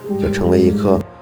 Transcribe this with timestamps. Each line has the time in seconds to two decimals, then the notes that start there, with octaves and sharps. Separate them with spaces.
0.04 G#4
0.09 G#2 G3 G4
0.49 G#2 G3 G#4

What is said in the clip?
就成为一颗